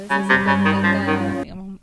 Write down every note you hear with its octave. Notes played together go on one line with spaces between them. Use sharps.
C#3 G3
C3
G2 C#3
D#3
F3 C#4
D#3
F4